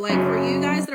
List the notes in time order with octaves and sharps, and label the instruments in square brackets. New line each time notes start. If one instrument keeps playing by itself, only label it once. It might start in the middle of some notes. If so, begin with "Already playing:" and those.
[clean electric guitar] F#2 C#3 F#3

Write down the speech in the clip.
like, for you guys that